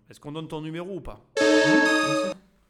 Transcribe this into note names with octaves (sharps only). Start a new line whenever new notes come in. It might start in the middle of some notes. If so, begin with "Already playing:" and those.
D#4 A4 C#5
D#6